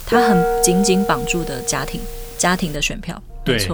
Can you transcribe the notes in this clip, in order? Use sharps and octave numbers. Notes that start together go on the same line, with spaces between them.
A#4 F#5